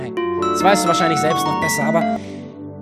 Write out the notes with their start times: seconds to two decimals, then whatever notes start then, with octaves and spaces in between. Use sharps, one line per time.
0.17 F4
0.42 E6
0.61 D#4
0.72 F5
0.86 E6
1.00 F#5
1.17 F#5
1.30 C#6
1.46 A#5
1.62 B6
1.81 A3
2.01 F5